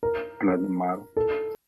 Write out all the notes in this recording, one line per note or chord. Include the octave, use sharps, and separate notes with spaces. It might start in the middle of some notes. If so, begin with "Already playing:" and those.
A#4
A4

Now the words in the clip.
plasmar